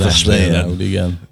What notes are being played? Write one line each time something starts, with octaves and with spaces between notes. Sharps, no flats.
E2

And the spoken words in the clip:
a Slayer. igen.